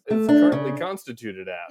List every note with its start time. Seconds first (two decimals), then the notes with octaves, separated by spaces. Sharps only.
0.10 A3
0.29 D4
0.52 C#3